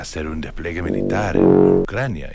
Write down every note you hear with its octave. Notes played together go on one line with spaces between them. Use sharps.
G1
F#1